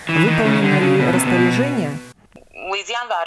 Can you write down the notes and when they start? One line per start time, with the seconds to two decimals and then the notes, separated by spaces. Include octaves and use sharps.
0.09 E3
0.27 D#3
0.45 C#3
0.63 D3
0.81 C#3
1.00 B2
1.13 C3
1.27 B2